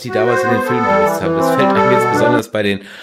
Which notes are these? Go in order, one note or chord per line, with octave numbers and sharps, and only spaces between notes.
F#4
C5
B3
A4
G3
E3
E3
C4
G3
A4
B2
D4